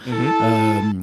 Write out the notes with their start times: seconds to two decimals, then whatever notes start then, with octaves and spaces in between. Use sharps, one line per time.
0.11 E4 A4 A5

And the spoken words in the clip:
Mhm. Euh,